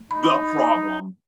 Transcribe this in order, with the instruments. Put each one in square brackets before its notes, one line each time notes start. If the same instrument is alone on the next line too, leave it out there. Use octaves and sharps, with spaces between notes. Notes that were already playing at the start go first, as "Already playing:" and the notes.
[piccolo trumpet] D#4 [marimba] B5